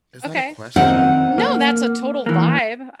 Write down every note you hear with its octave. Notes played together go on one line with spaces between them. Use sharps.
D#3 C4 D#4 F#5
A#3
E3 A#3